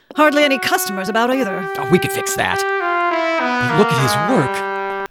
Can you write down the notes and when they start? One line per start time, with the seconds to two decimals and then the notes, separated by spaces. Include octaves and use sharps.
0.16 F#4
1.34 G4
2.52 G4
2.81 F4
3.11 E4
3.40 B3
3.69 A#3
3.99 G#3
4.28 G3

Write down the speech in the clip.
Hardly any customers about either. Oh, we could fix that. But look at his work.